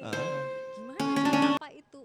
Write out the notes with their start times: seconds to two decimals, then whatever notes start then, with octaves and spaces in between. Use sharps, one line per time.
0.13 C5
1.00 C#4
1.16 C#4
1.25 D4
1.33 C#4
1.42 D4